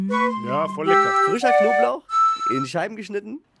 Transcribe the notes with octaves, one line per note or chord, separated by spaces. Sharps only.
B4 C#6
C6
G4 E6
D5 F#5
E6